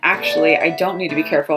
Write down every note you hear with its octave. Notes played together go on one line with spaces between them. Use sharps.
A2 G3 B3 A4
D5
F#5
F#5
E5
A2 E3 A3